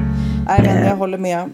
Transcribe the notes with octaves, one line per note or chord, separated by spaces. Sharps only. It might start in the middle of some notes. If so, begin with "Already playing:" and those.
Already playing: C#2 C#3 F#3 A3
A2 F#3 A3 C#4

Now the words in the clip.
Nej, men Eh. jag håller med.